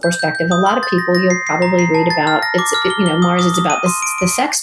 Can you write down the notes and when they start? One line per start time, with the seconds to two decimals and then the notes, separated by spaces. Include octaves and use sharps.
0.03 G6
0.19 G6
0.35 G6
0.52 D#6
0.66 C6
0.83 A6
0.98 A#6
1.15 A#6
1.30 C7
1.47 C7
1.62 A#5
1.79 C7
1.95 A5
2.10 A6
2.27 F6
2.43 A#6
2.58 D6
2.74 F6
2.90 G7
3.06 G7
3.22 D#6
3.39 D#6
3.54 D#6
3.70 D#7
3.86 C6
4.02 D7
4.18 D7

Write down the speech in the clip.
perspective, a lot of people you'll probably read about it's it, you know Mars is about this the sex